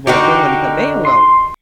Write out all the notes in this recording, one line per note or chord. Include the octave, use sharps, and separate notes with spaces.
D3 D#4 F#4 G4 A#4
C6